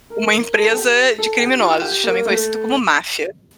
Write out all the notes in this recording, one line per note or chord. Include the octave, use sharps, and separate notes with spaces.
A#4
A4
A4
G4
A4
G4
F4
G4
A#3
A3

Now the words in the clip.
Uma empresa de criminosos, também conhecido como máfia.